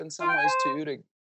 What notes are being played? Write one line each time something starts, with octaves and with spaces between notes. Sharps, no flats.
F4
G5
G#5
C5